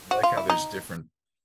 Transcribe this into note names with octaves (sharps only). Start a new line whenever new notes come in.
F#4
F4
E4
D#4